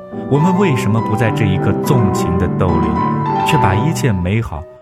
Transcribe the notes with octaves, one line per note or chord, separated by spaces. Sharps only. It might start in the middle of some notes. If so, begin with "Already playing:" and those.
Already playing: D5
A2 E3 G3
B5
B2 G3 A5
C6
C3 G3
A2 G3 B5
G5
D3 G3
C3 E3 G3
B2 F#3 A3 B5
C6
A2 G3
D3 A3
A2 F#3 A3 B5
C6
D3 A3 B5
A2 G3 A5
G5
A5
B5
B2 G3 A5